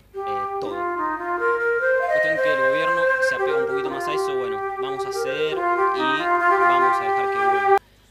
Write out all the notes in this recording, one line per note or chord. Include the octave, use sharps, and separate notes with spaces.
G4
D#4
F4
D#4
F4
A#4
A#4
C5
F5
D#5
C5
G4
A#4
G4
D#4
F4
G4
A#4
C5
A#4
G4
F4
G4
D#4
F4
F4
G4
F4
G4